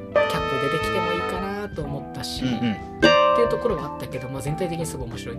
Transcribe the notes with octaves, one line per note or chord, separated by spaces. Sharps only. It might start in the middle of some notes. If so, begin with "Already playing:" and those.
A4 D5 D#5
C5 D5 A#5